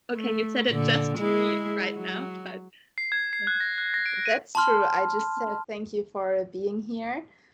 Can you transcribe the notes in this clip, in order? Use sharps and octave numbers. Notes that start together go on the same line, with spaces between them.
A3
A#2 D3
G#3 E4 G#4
F#3
C7
G#6
C7
F#6
A#6
F#6
A#6
D7
D#7
A5 B5 C6 F6